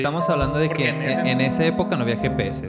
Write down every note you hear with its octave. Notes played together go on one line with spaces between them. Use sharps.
D#3 D5 E5 C6
F3 G#3 B3 E5 F#5
D2 C3 F5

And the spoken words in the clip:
estamos hablando de Porque que en en, ese- en esa época no había GPS.